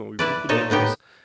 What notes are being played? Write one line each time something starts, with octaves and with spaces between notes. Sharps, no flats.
E4 B4 D5
A#2 D#4 A4 C#5
A2 B3 D#4 G4